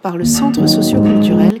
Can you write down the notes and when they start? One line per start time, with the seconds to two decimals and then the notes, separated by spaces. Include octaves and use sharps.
0.22 D#2
0.57 D#3 F#3
0.93 G#2
1.29 F3 G#3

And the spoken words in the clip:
par le centre socioculturel